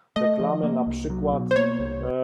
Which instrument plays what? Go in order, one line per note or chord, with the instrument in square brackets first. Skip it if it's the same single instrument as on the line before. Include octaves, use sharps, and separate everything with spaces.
[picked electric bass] A3 [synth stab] D#5
[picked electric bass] F3
A#3
C2
F#3
B2
[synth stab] C5
[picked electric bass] A#3 [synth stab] C#5
[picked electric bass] C2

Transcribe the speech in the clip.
reklamę, na przykład